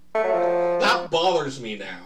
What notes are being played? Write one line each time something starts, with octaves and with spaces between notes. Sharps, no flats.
A3
F#3
F3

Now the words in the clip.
that bothers me now.